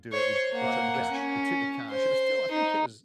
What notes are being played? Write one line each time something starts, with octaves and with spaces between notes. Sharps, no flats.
C5 C#5
A#3 F#5
C#4
C5
D#4